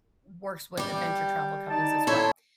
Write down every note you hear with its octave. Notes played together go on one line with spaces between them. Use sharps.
G3 G4
D#4 D5 A5
D#4 E4 A4 C5 C#5